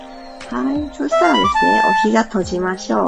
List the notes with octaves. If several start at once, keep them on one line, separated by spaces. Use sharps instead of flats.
E5
F5
B5
D6
A5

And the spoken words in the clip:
はい。そしたらですね、お膝閉じましょう。